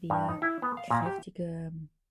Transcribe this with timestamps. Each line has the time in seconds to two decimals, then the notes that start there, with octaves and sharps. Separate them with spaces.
0.10 G2
0.29 D#4
0.42 E4
0.62 B3
0.77 F5
0.90 A#2
1.06 G4